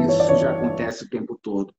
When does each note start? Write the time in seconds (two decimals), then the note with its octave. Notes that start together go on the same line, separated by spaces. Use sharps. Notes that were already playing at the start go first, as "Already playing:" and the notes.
Already playing: G2 E3 E5 A5
0.09 C#5
0.20 D5
0.29 E3 C#5